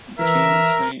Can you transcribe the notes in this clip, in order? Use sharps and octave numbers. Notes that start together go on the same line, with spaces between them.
E3 A#4 E5